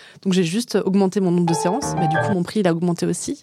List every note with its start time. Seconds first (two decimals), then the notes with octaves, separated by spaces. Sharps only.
1.48 A4 G#5
1.82 D#2
1.97 G5
2.14 D#1 A4 D5 G6 G#6